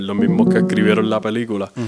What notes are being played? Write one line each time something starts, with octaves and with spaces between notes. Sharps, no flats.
A#3
F3
A#3
F#3